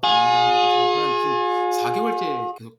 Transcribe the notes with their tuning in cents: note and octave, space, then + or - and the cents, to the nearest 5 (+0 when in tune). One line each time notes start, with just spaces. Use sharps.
F4 +45 G#4 +0